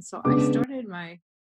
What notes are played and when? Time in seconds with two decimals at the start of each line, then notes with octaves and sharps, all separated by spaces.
0.25 C#3 G#3 B3 D4 D6